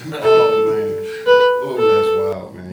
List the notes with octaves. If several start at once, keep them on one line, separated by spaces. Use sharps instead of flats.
A4
B4
A4